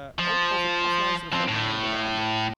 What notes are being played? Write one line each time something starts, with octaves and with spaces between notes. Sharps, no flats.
F3
F3 C4
A2